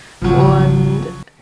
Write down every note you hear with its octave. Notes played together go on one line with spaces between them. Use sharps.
G#1 C#3 F3 F#3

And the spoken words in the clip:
Und